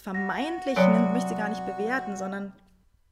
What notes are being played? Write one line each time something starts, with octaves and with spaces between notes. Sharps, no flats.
F#4 A#6
C3 F#3 B3 A#4 C#5 D5 G5 G#5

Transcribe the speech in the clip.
vermeintlich, ich möchte gar nicht bewerten, sondern